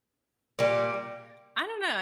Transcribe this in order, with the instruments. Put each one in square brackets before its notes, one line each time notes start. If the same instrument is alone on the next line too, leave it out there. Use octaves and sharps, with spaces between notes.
[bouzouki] A#2 G3 A#3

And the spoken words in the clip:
I don't know.